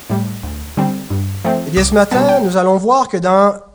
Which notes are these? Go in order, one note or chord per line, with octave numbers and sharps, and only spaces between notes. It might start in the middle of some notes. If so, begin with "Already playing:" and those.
A2 G3
D2
D3 G3 C4
G2
F3 A3 C4
C2 D6
B2 G3 B3 A5
G5